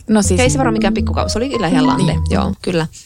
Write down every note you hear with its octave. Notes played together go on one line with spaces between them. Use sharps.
F2
D3
E4
A3
E2
D#5
C6
C4
B5
D#3
E2
G3